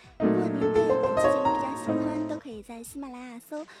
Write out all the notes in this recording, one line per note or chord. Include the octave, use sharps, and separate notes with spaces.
A#2 F#3 A3 D#4
A4
A4
C5
C5
D#5
C#5
A#5
A2 A3 C4 D#4